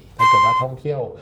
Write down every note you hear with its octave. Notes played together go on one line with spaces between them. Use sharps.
C6